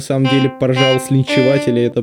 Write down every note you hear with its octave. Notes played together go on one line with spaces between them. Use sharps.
C4
C4
D4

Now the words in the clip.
самом деле поржал с линчевателя, это